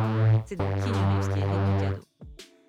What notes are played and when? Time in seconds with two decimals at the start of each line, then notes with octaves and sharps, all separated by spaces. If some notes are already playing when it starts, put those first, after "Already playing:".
Already playing: A2
0.59 G2